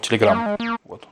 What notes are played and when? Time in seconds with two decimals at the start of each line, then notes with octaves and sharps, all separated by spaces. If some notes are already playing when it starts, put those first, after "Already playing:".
0.23 G#3
0.35 A#3
0.46 G#3
0.60 A#3